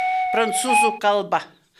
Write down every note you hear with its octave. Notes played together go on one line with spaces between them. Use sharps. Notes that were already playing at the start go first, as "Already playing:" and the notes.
Already playing: F#5
G#5